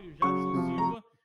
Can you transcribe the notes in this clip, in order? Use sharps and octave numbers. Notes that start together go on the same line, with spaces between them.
C#3 F#3 C#6
C3 F3
A#5